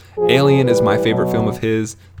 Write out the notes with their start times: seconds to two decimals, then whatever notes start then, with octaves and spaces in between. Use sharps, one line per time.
0.17 A#2 F3 G#4
0.62 A2 E3 G3 B4
1.07 B2 F#3